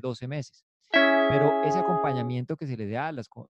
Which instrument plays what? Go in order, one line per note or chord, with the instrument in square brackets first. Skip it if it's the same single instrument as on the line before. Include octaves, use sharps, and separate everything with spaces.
[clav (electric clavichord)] C#4 E4 [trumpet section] G#4 [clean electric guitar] E5